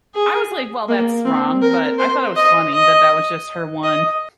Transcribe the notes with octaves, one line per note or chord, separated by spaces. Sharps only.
G#4
A#3
C4
A#4
C5
D#5
D#5
D#5